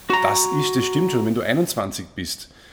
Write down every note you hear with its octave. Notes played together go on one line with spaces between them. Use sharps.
F#4 A#5